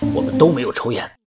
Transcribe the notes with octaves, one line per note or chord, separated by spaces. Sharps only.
A2 D4
C4
A2 C4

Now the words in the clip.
我们都没有抽烟，